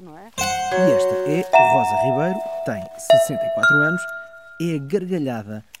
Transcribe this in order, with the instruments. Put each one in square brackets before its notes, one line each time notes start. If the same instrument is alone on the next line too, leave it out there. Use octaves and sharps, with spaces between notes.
[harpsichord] C5 F#5
[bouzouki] F#3
[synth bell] E5 [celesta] F#5 A#5 E7
[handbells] E5
F6